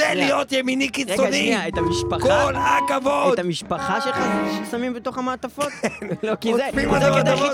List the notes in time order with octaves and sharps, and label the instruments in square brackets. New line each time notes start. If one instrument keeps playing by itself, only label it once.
[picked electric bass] G3
[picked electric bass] D2 G2 B2 [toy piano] F4 A4
[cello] C#4 [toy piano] G#5 [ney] B5
[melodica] C#4 G5
[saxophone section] E3 F#4 [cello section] G3 G#3 D#4
[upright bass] D1 A1 [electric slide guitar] A3 C4 A#4
[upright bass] D#3 A3 [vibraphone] F#4 C#5 D#5 [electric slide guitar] G#5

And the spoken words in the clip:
שנייה. להיות ימיני קיצוני. רגע, שנייה, את המשפחה... כל הכבוד. את המשפחה שלך שמים בתוך המעטפות? לא, כי זה כי זה הקטע היחיד.